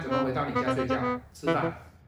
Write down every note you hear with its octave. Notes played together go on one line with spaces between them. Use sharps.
C4
B3
C4
C4
C4
B3
E3
E3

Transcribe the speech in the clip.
怎么回到你家睡觉吃饭？